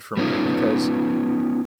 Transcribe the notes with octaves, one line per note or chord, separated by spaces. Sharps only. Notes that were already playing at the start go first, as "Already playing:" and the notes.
G3 B3 C#4 D#4 F4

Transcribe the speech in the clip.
for me because